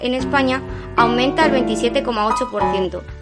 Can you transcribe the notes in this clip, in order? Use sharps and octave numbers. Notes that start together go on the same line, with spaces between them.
F#2 C3
D#3 F#4 D7
E3 G3 A3 F4
B5 D#6
F#3 D5 G#5 B5